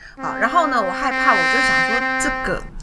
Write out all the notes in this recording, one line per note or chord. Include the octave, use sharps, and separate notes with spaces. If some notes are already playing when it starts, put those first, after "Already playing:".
C4
C4
C4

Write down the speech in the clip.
好，然后呢，我害怕，我就想说，这个